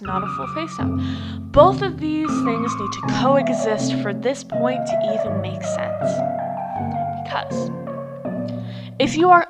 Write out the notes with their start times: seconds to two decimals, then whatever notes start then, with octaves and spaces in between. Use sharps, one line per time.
0.05 E2 C#3 F#3 D#6
0.16 D6
0.26 D#6
0.42 D6
0.79 F#2 C#3 E3 A3 C4
1.55 E2 C3 D#3 G3 C4
2.25 D6
2.29 A2 E3 A3 C4 D#6
2.45 C6
2.56 C#6
2.66 D6
3.03 C3 E3 G#3 B3 G#5
3.22 G5
3.40 E5
3.53 D5
3.59 C#5
3.78 C3 F3 A3 C4
4.52 C3 D#3 G3 A#3 D#5
4.71 F5
4.89 E5
5.08 C#5
5.19 D5
5.26 G#2 D#3 F#3 C#5
5.64 D#5
5.74 D5
5.85 D#5
6.01 C#3 F#3 B3 E5
6.20 F5
6.39 G5
6.57 G5
6.70 G5
6.76 G2 D3 G3 A#3 F#5
6.94 F5
7.32 C#5
7.50 C#3 F3 A#3 C5
7.87 C#5
8.25 A#2 F#3 B3 D5
8.99 C3 E3 G3 A#3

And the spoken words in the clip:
not a full face snap. Both of these things need to coexist for this point to even make sense. Because if you are